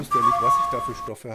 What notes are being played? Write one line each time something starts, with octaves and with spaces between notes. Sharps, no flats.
D6
C#6
F5
C#6